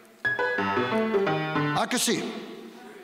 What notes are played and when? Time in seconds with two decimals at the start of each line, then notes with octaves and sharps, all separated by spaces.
0.25 G#6
0.39 B4
0.58 G2
0.77 B2
0.91 A3
1.14 G3
1.27 D#3
1.55 D3